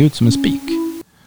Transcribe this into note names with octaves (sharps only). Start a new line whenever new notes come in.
C#4
E4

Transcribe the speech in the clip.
ut som en spik.